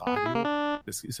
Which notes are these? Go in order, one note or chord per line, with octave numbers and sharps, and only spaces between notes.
B3
G#4
E4
A#3
D4